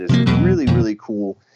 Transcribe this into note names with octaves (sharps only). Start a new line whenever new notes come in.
C3 F3 A#3
E2 B2 F#3
F2 B2 D#3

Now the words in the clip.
is really, really cool.